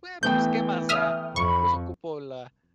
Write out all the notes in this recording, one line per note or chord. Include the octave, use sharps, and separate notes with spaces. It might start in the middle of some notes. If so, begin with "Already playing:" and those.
E3 A3 B3 G5 G6
E5 D#6 F6
F2 B5 C#6